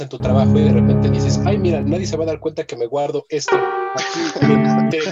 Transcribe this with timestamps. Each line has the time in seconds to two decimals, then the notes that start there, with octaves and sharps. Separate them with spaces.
0.19 C#2 G#2
3.48 F#4 G4 A#4
4.42 D3 A3 G4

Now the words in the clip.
en tu trabajo y de repente dices, ay, mira, nadie se va a dar cuenta que me guardo esto aquí entre